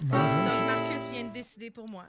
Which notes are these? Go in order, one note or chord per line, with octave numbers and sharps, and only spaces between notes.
A#2 C#4 E4 G4 A4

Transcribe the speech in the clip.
Non, Donc, je- Marcus vient de décider pour moi.